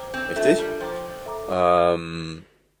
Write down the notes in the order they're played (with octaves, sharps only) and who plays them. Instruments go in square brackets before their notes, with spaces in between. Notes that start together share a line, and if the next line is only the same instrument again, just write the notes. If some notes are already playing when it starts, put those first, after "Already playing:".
Already playing: [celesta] C5 G5 A#5 D6
[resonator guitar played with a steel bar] C4
[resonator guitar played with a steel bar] A3 [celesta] D4 F4 A#4 E5 A5
[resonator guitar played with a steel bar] G3
[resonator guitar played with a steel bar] F3 [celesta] C5 G5 A#5 D6
[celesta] A4 E5 A#5 D6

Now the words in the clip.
Richtig. Ähm,